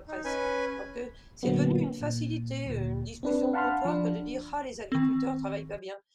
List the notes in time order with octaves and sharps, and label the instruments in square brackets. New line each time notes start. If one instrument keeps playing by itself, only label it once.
[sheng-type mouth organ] D#4
C#4 B4 G#5
[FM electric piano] A#2 D3 F#3 A#3 B3
A#2
D2 A#2
C4 D4 B4
F5 F#5 A5 B5 C6 F6
F3 D4
[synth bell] D#3 C4